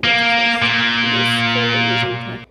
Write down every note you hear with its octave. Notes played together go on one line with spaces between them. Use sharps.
A#3
A#2